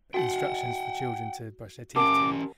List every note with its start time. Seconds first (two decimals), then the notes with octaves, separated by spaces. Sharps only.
0.14 D#4 F#4 F#5 G5
1.96 C#4 G4 A#4 F#5 A5 D6